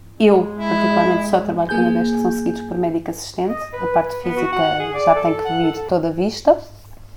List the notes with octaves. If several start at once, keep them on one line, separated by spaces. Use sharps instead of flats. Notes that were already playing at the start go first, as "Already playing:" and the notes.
G#3
E4
A#3 G#4 G#5 G6
D#5
B4
B4
B3
F#4
F#5
G#4
D5
A4
F#5
A4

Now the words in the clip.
eu particularmente, só trabalho com bebés que são seguidos por médico assistente. A parte física já tem que vir toda vista.